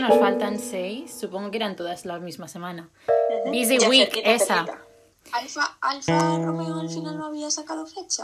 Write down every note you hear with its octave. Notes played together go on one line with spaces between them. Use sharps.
A#3 B3 A4 D5 G#5
A#4 D5 E5 F5
E3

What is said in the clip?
nos faltan seis. Supongo que eran todas la misma semana. Ujú. Busy Ya Week, cerquita, esa. cerquita. Alfa, Alfa Romeo al final no había sacado fecha.